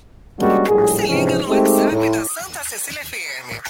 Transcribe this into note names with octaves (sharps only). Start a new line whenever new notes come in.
G3 G#3 A#3 C#4 D4 F#4
A#1 A2 G3 G#4
G#2 C3 E3 F3 G#3 C#4
G#3 A3 C4 D#4 G4
A2